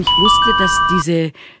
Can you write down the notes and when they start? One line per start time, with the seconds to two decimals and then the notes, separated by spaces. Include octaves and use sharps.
0.07 B5 F#7
0.25 D6
0.42 G6
0.60 G6
0.77 D6